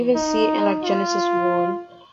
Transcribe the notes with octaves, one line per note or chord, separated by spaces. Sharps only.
D#4
F4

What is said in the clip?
even see in like Genesis one,